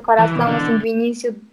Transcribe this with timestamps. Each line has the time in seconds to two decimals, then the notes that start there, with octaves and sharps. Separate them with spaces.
0.19 E3
0.36 B2
0.47 D3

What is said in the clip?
coração, assim, do início,